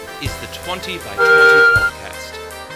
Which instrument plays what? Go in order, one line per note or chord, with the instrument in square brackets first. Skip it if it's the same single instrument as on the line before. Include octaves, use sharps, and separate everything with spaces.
[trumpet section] G4 A#4 [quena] F6